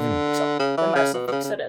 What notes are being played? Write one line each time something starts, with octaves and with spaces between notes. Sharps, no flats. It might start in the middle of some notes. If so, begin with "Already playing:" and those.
Already playing: D3
C#3
E3
C#3
B2
B2
C#3
C#3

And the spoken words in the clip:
Mm. Liksom. Vem är det som fixar det?